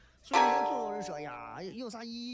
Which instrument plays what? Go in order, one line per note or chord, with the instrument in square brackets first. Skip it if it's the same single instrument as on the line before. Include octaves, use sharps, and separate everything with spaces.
[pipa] D3 G4 A#4 G#5